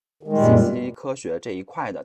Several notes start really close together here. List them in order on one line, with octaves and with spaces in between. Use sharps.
D#3 G#3 G3 A#2 F#2